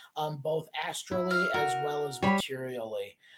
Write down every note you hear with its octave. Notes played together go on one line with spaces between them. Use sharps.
E4
F5
F#4 A#4
G3 C#5 B5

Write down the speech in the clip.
um, both astrally as well as materially.